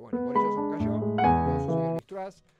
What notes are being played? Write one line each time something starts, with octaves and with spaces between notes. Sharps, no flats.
B3
G#3 B5
D4
A2
G#3
F#5
E2 G#5
C#3
E3